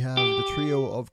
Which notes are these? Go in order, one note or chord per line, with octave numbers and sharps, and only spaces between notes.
G4